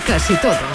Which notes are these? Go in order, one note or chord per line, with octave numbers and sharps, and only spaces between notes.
E5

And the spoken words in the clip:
casi todo.